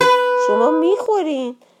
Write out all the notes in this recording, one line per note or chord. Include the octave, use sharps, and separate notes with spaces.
B4